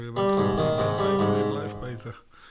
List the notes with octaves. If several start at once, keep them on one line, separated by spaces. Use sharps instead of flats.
G3
G#2
D#3
G#2
G3
G#2